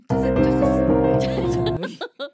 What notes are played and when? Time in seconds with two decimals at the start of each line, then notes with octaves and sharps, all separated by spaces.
0.10 C2 A#4
0.23 C5
0.36 C3 D#3 C5
0.62 C2 C#5
0.76 C5
0.88 C3 D#3 A#4
1.04 C5
1.14 C2
1.40 A#2 F3